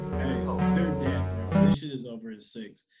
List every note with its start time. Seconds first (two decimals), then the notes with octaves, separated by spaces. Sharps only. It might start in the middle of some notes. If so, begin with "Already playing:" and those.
Already playing: D3 F#3 F#4 A#4
0.12 E2
0.59 D3 F#3
1.06 F#2
1.51 E3 G3